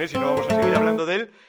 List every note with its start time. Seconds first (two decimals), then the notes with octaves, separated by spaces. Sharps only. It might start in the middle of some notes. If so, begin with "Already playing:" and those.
0.15 C4
0.37 A#3
0.50 A3
0.62 F#3
0.75 A3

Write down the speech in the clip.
es y no vamos a seguir hablando de él,